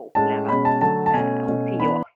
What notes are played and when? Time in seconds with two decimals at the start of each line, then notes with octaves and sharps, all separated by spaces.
0.15 A2 G#3 C#4 A5
0.48 B2 G#3 C#4 B5
0.65 A5
0.81 D3 F#3 A3 A5
1.06 A5
1.14 B2 A3 C#4 G#5
1.47 B2 A3 C#4
1.80 E3 B3 D4 B5